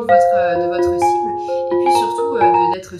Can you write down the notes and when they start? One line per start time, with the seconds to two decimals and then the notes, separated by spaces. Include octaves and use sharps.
0.09 C5 F5
0.32 C5
0.56 F4
0.79 F4
1.02 F4 G#5
1.25 G#4
1.48 C5
1.72 F4
1.86 G#5
1.94 A#4 A#5
2.18 A#4
2.41 F4 G#5
2.54 A#5